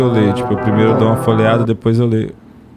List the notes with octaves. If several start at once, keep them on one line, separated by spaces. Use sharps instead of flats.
B2
B2
B2
B2
B2 G4
B2 A4
C3
C3
E3
E3
C3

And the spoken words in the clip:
eu leio. Tipo, eu primeiro Então. dou uma folheada, depois eu leio.